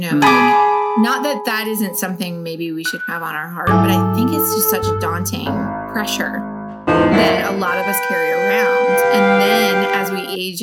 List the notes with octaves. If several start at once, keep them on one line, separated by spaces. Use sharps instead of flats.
G#4 A5 B5 D6
F#6
G#2 F#3 E4 A4 G#5 D6
G2
G#1
E2 G#2 F3 A4 B4 D#5
D3 F#3 A#3 E4 C#5
B4 G5
G4 F5